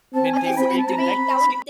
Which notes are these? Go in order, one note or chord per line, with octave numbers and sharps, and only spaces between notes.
C4 A5
G#5
G#5
G5
C4 B5
A5
A#5
C4 B5